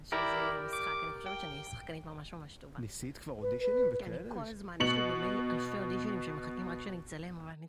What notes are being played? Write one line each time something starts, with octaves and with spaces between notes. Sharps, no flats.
E4 G4 A#4 D5
D6
G5
B4
B4
B2 C#7 F#7